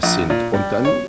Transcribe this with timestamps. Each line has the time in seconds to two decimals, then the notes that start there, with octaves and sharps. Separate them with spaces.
0.03 A#1
0.30 A#2
0.54 G3
0.85 C#5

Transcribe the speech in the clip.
sind. Und dann